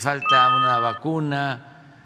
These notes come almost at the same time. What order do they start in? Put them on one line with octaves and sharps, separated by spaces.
E7 D#6 G7 A6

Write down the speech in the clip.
falta una vacuna,